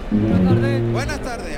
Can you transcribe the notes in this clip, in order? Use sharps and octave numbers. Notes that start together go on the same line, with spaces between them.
G#2
A2
F#2
F#3
A#2